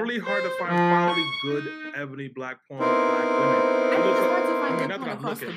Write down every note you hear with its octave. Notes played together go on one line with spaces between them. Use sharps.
C5
F3
C#6
D#4
B3 C4 D#4 E4 A#4 C5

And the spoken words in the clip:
really hard to find quality, good, ebony black porn with black women. I you think look it's for- hard to find I mean, good porn that I'm across looking.